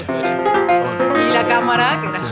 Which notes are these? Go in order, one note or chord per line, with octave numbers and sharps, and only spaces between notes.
C3
F3 F4
F3
G#4
A#2 G4
F3 F4
F3
A#2 C4
C#4
A#2 D#4
F3
F3
A#2
D#3
D#3
D#3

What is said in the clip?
historia. Ah, bueno. Y la cámara, que era Sí.